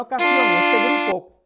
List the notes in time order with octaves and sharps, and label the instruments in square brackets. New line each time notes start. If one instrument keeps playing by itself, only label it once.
[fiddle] D4 F4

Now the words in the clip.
ocasión este grupo